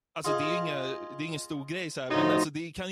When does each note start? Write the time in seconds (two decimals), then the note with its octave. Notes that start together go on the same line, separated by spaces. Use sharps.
0.25 F4 G#4 D#5
2.10 A2 F3 D#4 F#4 A#5 C6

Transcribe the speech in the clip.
Alltså det är inga, det är ingen stor grej så här, men alltså det kan